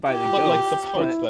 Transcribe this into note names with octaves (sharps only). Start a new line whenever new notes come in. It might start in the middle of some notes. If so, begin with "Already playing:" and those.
E4 G4
F4
F4
E4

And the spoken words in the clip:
by the But like ghosts. the parts but-